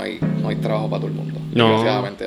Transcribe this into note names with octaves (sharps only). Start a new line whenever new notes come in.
D#3 F#3 A3 C4